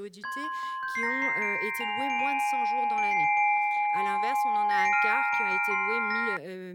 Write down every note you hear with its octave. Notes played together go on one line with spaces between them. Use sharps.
C6 G#6
C6
C6
G6
C7
A#5 A#6
A#5 C7
A#5 D7
A#5
G#5 F7
G#5
D7
G#5 D#7
G#5
G#5
G#5
G#5 D7
C7
G#5
D7
G#5 D7
G#5
G#5
C6
G#5
G#5
G#5
A#6
G#5 C7
D7
F6 D#7
A#5
A#5 D7
F6 D7
C6 C7
F6
F6 A#6